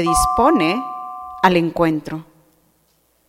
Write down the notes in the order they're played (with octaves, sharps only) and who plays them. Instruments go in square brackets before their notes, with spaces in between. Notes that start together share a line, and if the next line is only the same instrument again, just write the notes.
[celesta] F#5 C6 D6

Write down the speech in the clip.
dispone al encuentro,